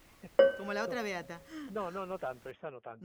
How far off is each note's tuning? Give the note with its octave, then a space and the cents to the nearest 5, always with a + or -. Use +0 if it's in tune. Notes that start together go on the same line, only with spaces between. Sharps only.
C#5 -30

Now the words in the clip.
Como la otra beata. No, no, no tanto, esta no tanto.